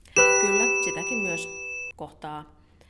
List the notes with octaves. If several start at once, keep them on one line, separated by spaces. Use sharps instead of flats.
G4 B4 E6 E7